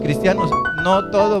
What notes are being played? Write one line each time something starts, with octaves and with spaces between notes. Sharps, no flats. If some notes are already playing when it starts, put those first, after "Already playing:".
Already playing: C#2 B2 A3
B5
C#6
F#6
F#6
A2 E3 G3 D4 E6
A5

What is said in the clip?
cristianos, no todo